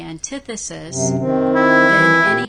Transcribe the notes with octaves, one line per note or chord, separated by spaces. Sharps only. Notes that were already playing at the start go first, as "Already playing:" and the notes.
F#2 C3
D#3 C4
E4
E3
A#2 G4